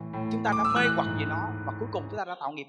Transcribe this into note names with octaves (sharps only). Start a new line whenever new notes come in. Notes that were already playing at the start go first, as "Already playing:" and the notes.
Already playing: A2 E3
A2
A2
D6
E6
E3 F#6
G#2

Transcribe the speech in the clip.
Chúng ta đã mê hoặc vì nó và cuối cùng chúng ta đã tạo nghiệp